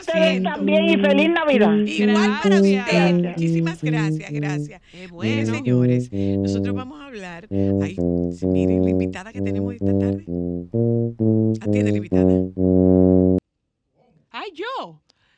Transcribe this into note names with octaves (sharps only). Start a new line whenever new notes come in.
F#3
G3
G#3
G#3
G3
F3
E3
D#3
D3
A2
B2
G2
G2
F2
F#2
G2
G2
F2
A#2
A2
G#2
F#2
F#2